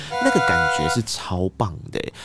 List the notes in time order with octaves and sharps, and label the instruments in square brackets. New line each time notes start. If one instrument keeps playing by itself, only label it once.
[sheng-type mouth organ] B4 F5 F#5 F6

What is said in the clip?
那个感觉是超棒的。